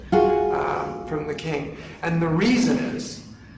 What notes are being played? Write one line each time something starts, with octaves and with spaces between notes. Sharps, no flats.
F4 F#4 G#4